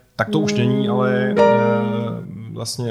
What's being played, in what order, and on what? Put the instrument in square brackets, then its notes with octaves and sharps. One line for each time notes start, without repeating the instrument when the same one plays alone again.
[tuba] G#3
[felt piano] A#4 D5 A#5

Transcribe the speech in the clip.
tak to už není ale uh, vlastně